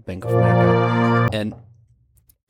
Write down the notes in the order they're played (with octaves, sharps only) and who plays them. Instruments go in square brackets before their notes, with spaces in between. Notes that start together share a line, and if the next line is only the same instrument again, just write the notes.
[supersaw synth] A#2 F3 A#3 D5